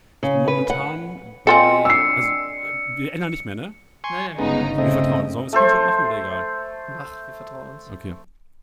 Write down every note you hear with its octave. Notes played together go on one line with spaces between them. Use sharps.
C#3
B4
F#5
C4 F4 A4 D#5 G5 G#5 C#7
D4 E6 C7
G#5 C6 C#6
G1 C#3 G#3 B3 D#4
C#3 A3 C4 D#5
A3 A4 C5 C#6